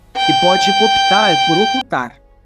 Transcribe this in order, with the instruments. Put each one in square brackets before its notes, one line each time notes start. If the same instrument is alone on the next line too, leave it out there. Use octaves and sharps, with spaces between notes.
[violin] G5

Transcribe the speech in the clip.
e pode optar por ocultar.